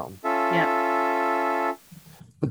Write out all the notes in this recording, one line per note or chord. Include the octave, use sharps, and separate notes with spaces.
C#4 F4 A4 E5